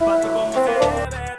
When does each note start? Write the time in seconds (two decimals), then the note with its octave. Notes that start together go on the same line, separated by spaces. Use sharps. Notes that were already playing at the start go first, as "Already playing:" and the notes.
Already playing: E4
0.56 C4
0.68 A#3
0.80 D4